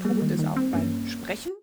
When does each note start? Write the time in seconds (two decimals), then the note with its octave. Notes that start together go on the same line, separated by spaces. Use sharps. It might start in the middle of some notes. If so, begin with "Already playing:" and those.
0.04 G3 G#3 A#3
0.22 D#3
0.39 D#3
0.56 C4
0.73 G2 A#3 C#4